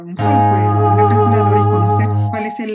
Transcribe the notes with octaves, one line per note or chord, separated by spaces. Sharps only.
G#2 G#4 F5 G#5